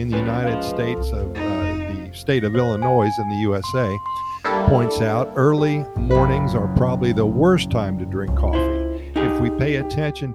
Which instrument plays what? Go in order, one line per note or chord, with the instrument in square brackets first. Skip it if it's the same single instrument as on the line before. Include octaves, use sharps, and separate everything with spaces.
[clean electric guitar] A#2 F3 G3 [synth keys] C#4 B4
[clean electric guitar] F3 [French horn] G#3
[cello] D#4
[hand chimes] A#6
C5
G#5
C6
C6
[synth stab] G3 A#3 D4 E4 A4
[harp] F#1 B4
[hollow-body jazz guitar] E4 C5
D#4 G4 G#4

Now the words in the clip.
in the United States of uh, the state of Illinois in the USA, points out, early mornings are probably the worst time to drink coffee. If we pay attention